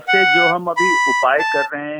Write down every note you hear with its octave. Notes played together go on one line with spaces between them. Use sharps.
F#5
B5
A5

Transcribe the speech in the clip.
से जो हम अभी उपाय कर रहे